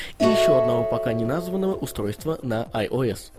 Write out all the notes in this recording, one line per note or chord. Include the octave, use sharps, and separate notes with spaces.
F#4 A4 C#5 D#5 E5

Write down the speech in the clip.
и еще одного пока не названного устройства на iOS.